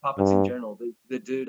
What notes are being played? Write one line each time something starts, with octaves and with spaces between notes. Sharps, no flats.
G2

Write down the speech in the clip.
puppets in general. The, the dude